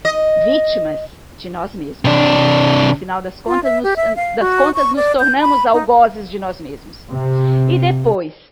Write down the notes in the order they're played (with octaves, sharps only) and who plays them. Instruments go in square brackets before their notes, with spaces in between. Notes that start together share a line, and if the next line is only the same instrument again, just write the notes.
[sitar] D#5
[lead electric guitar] C3 D4
[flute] F4
E5
G4
E5
F5
F#4
C#6
D5
G6
B5
D#4
[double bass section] C3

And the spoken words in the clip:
vítimas de nós mesmos, né? No final das contas, nos, das contas, nos tornamos algozes de nós mesmos. E depois,